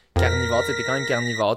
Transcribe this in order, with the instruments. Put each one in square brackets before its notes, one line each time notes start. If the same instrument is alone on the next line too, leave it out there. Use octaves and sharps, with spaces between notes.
[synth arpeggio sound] F2 [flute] A#4 [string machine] A#6 B6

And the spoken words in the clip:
carnivore. Tu sais, t'es quand même carnivore.